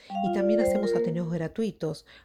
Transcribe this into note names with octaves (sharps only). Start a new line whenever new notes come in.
G3
F5
F4
D5
F4
G3 C5
F4
A#4
A#3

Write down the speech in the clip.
y también hacemos ateneos gratuitos